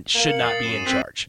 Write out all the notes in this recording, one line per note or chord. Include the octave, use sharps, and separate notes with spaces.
A#3
C#7 F#7
D#6 A6 C7
F#2 D#7 E7
C4 E6 F#6 B6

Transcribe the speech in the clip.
should not be in charge.